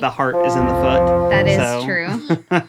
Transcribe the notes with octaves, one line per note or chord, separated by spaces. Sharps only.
F3
C2 F2 C4
G#2 D3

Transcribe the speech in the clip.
the heart is in the foot. That is So- true.